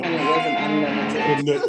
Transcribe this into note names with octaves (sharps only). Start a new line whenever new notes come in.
B2 F3
F#5 C6
F5
G#3
D2 G#2
D#5 A5